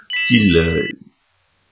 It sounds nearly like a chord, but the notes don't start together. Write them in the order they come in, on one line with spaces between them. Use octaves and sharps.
F#7 B6 E7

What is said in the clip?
qu'ils